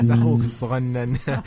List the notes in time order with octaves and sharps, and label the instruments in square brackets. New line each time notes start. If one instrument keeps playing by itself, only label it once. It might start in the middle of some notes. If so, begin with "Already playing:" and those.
Already playing: [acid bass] A#2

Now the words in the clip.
يس أخوك الصغنن.